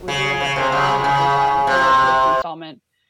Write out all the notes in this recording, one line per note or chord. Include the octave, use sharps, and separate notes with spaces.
C#3
C#3
C3
C#3
C#3
C3